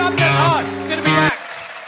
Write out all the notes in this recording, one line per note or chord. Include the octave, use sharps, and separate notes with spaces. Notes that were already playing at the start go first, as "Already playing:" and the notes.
Already playing: G2 G3 C#4 G#4
C#3
D#3